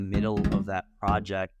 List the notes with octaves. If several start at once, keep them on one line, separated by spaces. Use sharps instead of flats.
G#3
G3
G#3
G3
F2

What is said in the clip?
middle of that project